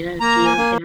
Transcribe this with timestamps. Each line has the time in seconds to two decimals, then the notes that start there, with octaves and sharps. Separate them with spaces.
0.21 A#3 A#5
0.45 G#5
0.57 A#3